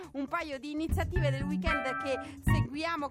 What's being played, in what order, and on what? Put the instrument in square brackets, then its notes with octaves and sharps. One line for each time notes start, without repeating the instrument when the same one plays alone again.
[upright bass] G#1 F2
[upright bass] C3 [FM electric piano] A5
[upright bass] F#3
[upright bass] C#4 [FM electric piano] D5 E5 G5
[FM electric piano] G#1 A#5 C#6 [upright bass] A#2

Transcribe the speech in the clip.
un paio di iniziative del weekend che seguiamo